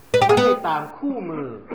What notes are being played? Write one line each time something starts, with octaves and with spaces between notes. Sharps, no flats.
B4
G4
G#4
B3